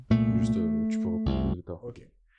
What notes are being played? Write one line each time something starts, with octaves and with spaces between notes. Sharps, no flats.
C2 A#2 A3
C2 C3